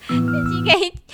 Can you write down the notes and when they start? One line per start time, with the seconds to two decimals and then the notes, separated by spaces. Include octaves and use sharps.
0.09 A2 E3 B3 E6
0.28 F6
0.46 E6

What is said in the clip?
这集可以，